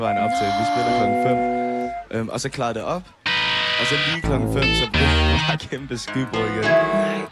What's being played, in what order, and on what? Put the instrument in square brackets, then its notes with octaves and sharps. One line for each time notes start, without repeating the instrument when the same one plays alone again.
[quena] F5
[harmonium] B2
[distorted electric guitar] D#4 B4
[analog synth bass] A1
[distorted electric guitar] A4
[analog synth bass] D#2 [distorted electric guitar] D#3
[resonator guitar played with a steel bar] G#2
F3 B3
D#3 E3 F#3 G#3 A3 E4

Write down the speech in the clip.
vejen op til. Vi spillede klokken 5, øhm, og så klarede det op. Og så lige klokken 5, så begyndte der bare kæmpe skybrud igen. Nej.